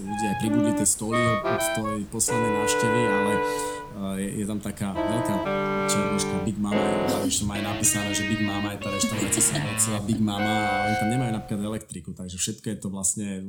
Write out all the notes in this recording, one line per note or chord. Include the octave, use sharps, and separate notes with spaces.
G#5
D4
D#5 C#6
F3 E4 G4
E4 G5
C#5
D3 B4
F3 D#4 E4
D3 G3
D3 E3 F#3 G#3 C4
E4 C#5
D#4
C#5
A2 A#3
D2
A2
C5 F#5